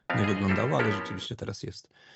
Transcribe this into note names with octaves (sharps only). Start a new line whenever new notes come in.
F2 F3 B3 C4 F5
G#4 D#5
G3 C4 E4 A4 C5
F3 A#3 B3 C#4 E4 G4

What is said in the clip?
nie wyglądało, ale rzeczywiście teraz jest,